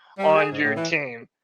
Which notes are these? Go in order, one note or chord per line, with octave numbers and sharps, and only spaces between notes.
G3
G#4
G#2
A2
E3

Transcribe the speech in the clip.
on your team.